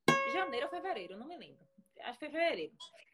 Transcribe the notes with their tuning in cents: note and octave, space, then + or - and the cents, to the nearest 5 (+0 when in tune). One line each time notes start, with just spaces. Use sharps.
C#5 -25